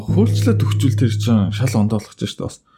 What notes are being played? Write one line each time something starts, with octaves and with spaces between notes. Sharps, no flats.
G#2 E3 G#3 B3